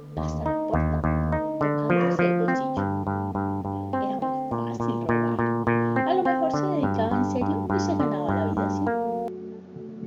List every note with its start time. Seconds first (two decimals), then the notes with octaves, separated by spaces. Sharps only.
0.17 D#2
0.46 D#4
0.74 D#2
1.04 D#2
1.32 D#4
1.61 D3
1.90 F3
2.19 F3
2.48 C4
2.77 G2
3.07 G2
3.35 G2
3.65 G2
3.93 C4
4.22 C4
4.51 A#2
4.80 A#2
5.09 A#2
5.39 A#2
5.67 A#2
5.96 C4
6.25 C4
6.54 D3
6.83 G2
7.11 G2
7.41 G2
7.70 G2
8.00 D3
8.29 G2
8.57 G2
8.87 A#3